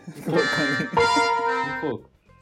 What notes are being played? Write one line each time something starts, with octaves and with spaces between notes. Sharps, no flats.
C4 A#4 D5
A#4 F5 B5
C4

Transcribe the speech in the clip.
Um pouco. um pouco